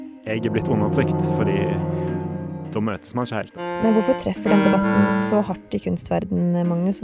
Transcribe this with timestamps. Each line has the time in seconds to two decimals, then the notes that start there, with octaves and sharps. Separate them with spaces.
0.26 F#2 D#3 F3 F#3
3.57 F3
4.46 D#3 G3
4.81 A2